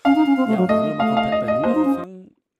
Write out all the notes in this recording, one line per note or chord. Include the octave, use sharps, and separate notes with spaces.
C#4 F5
D#4
C#4
C4
A3
F#3
A3 D#5
A3 F5
F5
D#5
D#5
A#3 C5
D#4
C#4